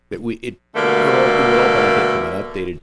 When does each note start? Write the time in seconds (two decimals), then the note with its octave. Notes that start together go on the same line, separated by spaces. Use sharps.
0.76 B2 D3 G3 A3 A#3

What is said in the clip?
that we it we're all we would all benefit from an updated